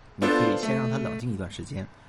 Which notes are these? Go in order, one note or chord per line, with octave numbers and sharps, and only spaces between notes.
B3 D4 F4 A4 C5
A3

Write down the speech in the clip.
你可以先让他冷静一段时间，